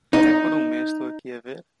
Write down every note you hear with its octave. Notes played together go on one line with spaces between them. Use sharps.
D#4